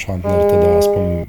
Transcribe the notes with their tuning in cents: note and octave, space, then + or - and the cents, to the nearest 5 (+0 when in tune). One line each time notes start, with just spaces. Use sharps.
G#3 -35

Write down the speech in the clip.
Švantner teda aspoň